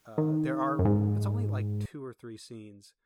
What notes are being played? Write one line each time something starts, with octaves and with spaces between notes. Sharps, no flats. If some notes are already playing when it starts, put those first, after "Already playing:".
D#3
F#2
G#2